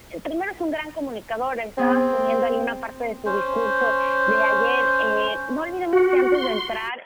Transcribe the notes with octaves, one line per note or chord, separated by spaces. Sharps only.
B3 C4 G#4
C#4 C5
F#4
C6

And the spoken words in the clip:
primero es un gran comunicador, estabas poniendo ahí una parte de su discurso de ayer. Eh, no olvidemos que antes de entrar